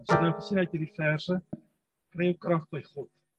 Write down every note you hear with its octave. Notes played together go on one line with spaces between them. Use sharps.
G#3 A4 A#4 D5 E5 G5